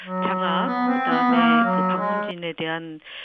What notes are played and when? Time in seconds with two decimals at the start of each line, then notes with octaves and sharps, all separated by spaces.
0.01 F#3
0.66 B3
0.88 C4
1.09 B3
1.31 A#3
1.64 F#3
1.98 G#3